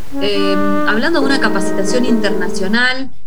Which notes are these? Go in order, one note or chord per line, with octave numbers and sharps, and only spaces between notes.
C#4
D4
G3 A3 D#4
F#3 G#3
F#3 G#3
F#3 G#3
A3
G3 A3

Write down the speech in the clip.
eh, hablando de una capacitación internacional,